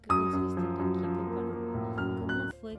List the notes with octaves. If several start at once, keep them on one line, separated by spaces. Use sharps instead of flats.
F#2 D#6
F#2
F3
F#2
F3
A#3
A#3
A2
F#2 F6
F#2
F#6